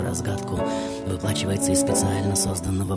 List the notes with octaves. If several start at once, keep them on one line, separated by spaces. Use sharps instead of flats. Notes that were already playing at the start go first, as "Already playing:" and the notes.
Already playing: B2 F#3 B3 F#4
G3
F#3 A3 C#4 E4 A4 C#5
D3 F#3 A3 D4
C#4
F#3 G3 A3 C#4 F#4 B4
G3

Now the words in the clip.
разгадку выплачивается из специально созданного